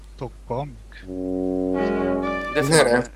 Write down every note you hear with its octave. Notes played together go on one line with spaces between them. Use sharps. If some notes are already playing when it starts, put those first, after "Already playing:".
F#2
G#3 C#4
D5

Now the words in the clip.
Το κόμικ. Δεν Ναι, θυμάμαι.